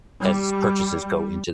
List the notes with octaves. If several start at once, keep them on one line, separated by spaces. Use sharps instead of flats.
G3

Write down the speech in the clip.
as purchases go into